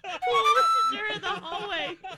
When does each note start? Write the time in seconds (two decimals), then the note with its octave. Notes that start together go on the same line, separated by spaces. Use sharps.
0.22 F#5
0.33 C#6
0.44 D6
0.55 E6